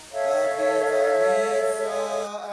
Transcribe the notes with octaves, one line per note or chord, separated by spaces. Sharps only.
A4 C#5 E5 F5